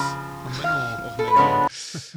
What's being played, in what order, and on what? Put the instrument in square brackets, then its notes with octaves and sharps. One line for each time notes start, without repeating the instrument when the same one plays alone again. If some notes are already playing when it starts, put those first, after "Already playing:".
Already playing: [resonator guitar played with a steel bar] C#3 F3
F5
A4
B4
C#3 F3 G#3 B3 D4 C#5